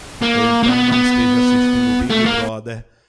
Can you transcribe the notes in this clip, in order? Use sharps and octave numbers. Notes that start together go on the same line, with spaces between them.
A#3
A#3
B3
B3
A3
A#3